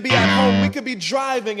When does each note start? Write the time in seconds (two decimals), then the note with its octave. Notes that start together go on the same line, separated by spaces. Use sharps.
0.11 A#2
0.17 F#2
0.24 G2